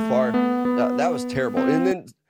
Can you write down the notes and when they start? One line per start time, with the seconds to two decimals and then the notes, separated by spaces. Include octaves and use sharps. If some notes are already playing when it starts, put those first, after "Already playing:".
Already playing: A3
0.34 B3
0.65 B3
1.57 C4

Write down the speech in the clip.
far. Uh, that was terrible. And then